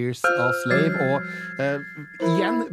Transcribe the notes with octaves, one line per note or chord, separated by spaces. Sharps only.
F4 C5 F5 E6 F6 G6
F3 G3 F#4 G#6 A6 C7
E4 A#4 C5